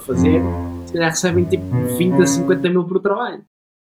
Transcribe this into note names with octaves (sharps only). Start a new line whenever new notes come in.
F2
F#2
B2
C#3